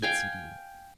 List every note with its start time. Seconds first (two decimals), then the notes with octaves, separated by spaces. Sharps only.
0.02 F5 G5 G#5